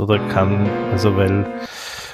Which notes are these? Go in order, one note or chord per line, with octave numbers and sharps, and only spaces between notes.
B2 G#3 D4
A#3 B3 F4 C5